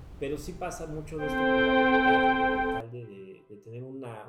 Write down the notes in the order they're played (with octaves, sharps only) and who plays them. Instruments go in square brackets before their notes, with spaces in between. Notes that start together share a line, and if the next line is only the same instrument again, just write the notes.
[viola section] C4 A4 C5 G5